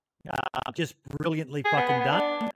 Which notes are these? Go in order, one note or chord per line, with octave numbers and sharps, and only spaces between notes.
G#4
B3
B3
B3
D4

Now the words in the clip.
uh, just brilliantly fucking done.